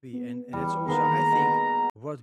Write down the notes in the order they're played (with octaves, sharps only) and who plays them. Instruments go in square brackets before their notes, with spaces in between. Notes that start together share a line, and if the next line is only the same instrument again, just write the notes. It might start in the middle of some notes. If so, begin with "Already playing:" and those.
[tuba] B3
[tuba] E2 [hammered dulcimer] G3
[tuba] D#3 [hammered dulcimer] A#3 B3 G#4 [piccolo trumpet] A#5
[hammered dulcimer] B2